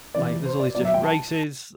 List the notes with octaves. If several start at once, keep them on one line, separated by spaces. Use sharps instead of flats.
C3 E3 D5
C5
D5
B2 F#3 D5
E5
G5
A5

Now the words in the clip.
Like, there's all these different races.